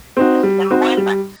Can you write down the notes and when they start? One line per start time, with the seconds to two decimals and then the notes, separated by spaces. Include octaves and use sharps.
0.17 C4 D#4 F#4
0.43 G3
0.70 C4 D#4 F#4
0.97 G3